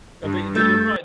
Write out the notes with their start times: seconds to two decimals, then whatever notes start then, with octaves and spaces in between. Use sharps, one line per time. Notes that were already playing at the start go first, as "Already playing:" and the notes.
0.23 G2
0.55 A3 E6 G6 A6